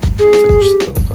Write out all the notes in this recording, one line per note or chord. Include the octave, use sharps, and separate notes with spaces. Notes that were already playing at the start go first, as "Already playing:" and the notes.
G#4
G4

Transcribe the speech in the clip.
活躍してたのか。